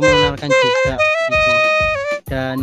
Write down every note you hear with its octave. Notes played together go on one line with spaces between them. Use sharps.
C5
B4
C5
B4
C5
D#5
E5
D#5
C#5
D5